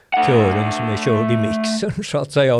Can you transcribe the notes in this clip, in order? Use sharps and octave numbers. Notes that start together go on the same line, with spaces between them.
A3 F#5